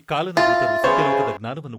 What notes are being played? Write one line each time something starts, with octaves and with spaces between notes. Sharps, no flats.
F4 E5 A6
C#3 B3 C5 C#5